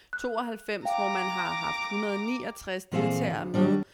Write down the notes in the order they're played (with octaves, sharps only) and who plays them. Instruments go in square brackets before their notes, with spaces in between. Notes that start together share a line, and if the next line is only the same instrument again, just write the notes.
[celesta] F#6
[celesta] F5 G5 [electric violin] A#5 D6
[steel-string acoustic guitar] A#2 E3 C4 G#4 A4 F5
D2
D#3 F#3 G3 D4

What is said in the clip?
92, hvor man har haft 169 deltagere med